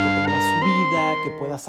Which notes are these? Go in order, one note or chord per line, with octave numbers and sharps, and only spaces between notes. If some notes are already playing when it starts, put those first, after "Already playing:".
Already playing: G2 F5
A#4 A#5
C4 C6
D#3